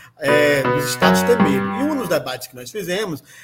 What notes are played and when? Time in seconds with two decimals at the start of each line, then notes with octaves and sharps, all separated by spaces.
0.28 B2 B3
0.65 B2 B3
1.02 F#2 F#3
1.40 G2 G3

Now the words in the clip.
é, dos estados ter medo. E um dos debates que nós fizemos